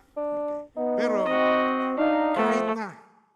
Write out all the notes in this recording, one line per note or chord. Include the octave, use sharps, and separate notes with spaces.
D4
B3 D#4
C4 F#4 D#5
D4 D#4 F5
F3 A3 B3 C4